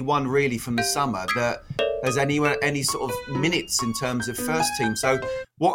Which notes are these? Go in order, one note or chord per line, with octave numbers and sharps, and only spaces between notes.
G4 F5 G6
D#6 E6 G#6 B6 C7 D7
A4 A#4 C#5 D5 E5
D#6 D#7
A4
C#6
B4
F#3
F7
C#6
G6
B3
G#5
G6
E5
C5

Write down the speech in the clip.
one really from the summer that has any any sort of minutes in terms of first team. So what